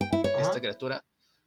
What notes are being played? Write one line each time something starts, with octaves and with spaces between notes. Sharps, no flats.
G5
E4
C#5